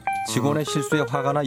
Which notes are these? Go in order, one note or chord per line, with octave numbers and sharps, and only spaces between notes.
G5
A2
G#4
A#4
B4